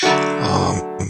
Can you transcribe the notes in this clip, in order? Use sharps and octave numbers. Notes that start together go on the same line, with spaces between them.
D3 F#3 A3 D4 F#4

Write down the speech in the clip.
um,